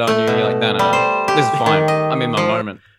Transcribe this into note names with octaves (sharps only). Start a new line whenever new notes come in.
A3
B2
G3
C5
G4
D#3
D#5
F3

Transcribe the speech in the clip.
on you. You're like, no, no, no, this is fine. I'm in my moment.